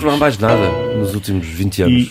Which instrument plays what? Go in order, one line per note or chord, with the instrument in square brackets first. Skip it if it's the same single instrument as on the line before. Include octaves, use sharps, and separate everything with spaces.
[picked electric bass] D2 A#2 [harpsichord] C#4 E4 A#4 [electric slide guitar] B4